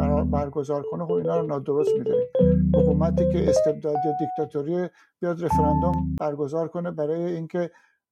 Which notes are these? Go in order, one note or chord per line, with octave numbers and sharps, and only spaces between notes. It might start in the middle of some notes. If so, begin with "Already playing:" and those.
Already playing: D#2 D#3 G3 B3
A4
A4
B4
A4
G4
A4
A4
B4
C5
D#2 D#3 F#3 B3 B4
C5
B4
C5
C5
D#5
F#5
D#2 D#3 F#3 C4 A5